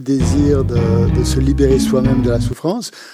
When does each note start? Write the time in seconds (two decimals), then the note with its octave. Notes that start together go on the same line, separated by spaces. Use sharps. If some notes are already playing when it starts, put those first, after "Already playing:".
0.20 G1 F2 E3
0.75 G2 C#3 F#3
1.07 C2 D#3
1.70 A3 B3 C#4
2.04 G1 A#2 B3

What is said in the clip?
désir de, de, se libérer soi-même de la souffrance.